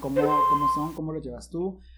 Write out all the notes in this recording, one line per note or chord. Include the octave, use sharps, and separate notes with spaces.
C5
A4
C6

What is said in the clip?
¿Cómo, ¿Cómo son? ¿Cómo los llevas tú?